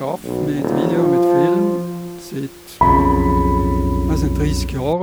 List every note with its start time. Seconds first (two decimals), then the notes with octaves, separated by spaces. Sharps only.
0.24 B1
0.57 D#1
0.93 F3
2.81 B1 F2 C#3 B5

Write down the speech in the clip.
arbeite mit Video, mit Film seit, nicht, 30 Jahren